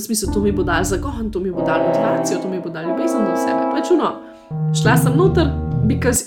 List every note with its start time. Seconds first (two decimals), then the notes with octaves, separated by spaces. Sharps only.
0.24 D1 G1 D4
1.54 C3 E3 C#4 D#4
2.84 A#3 C4 C#4 E4
4.51 D#3
4.85 C3 E3 A#3
5.27 D#2
5.71 E1 B2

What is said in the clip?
smislu, to mi bo dal zagon, to mi bo dal motivacijo, to mi bo dal ljubezen do sebe. Pač čuno, šla sem noter, because